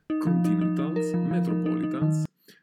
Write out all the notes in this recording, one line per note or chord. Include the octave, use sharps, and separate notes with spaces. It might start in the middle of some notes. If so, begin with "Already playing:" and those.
D#4
F3
D#4
D#4
D#4
A#4
F3
F3
D#4
D#4
D#4
D#3